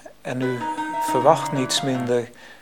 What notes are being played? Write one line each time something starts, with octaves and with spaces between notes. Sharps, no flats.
B4
D#4
D#4
E5
D#4
C#3
D3
E3
F5
A2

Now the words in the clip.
en u verwacht niets minder